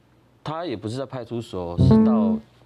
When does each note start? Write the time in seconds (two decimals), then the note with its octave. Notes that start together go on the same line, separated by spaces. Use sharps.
1.78 C#2 F#2 C3
1.91 A3